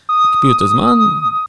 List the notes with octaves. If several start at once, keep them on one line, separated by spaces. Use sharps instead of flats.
D#6